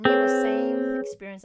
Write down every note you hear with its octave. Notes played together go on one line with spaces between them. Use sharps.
C4 G#4 B4 C#5